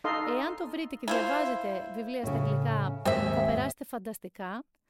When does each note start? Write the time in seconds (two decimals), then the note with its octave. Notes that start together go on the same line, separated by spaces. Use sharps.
0.04 D#4 A4 D#5 F5 C6
1.08 E4 F4 C5
2.23 A2 C#3
3.05 D#2 G#2 G#3 C4 E5